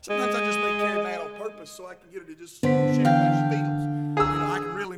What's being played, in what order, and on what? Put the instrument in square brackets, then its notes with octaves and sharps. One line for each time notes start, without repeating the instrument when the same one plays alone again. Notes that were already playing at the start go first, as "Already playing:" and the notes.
[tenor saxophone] G#3
[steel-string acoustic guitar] D3 [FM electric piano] B3 C5 B6
[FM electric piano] E3 [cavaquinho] F5 G5
[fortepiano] G#4 E6